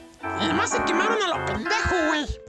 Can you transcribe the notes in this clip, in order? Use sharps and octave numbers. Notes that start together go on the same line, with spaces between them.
F#2 E4 A4 G5
G#3 A3 C#4 D4 F#4 G5
F2 C#3 F#4 C5 C6
F4 E5 G#5 F6 G6 A6